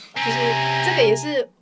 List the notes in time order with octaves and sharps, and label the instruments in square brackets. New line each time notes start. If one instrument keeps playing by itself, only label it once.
[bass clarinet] C3 [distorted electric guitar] C4 C#4 [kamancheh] G#5 A#5